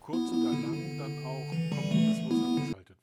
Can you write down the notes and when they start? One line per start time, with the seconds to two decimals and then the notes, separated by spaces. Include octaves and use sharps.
0.13 B3 E4
0.33 B3 E4
0.53 D3
0.72 D3
1.52 E3
1.72 D3 G3
1.91 E3 A3
2.31 B3 E4
2.57 D3